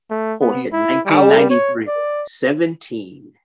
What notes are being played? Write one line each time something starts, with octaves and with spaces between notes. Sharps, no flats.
A3
B3
E4
G3
C#5
D5